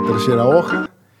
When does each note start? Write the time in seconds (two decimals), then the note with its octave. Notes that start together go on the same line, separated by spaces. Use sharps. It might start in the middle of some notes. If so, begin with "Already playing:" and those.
Already playing: G2 G3 A#3 C6
0.12 D#6
0.32 D#6
0.51 F6
0.70 D#4 F6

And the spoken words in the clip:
tercera hoja,